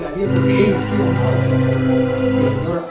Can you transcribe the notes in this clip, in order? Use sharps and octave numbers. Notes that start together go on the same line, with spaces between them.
G#2 C3 C4 B4 F6 B6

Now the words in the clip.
la vida porque ella sí amaba a ese hombre. Y el Señor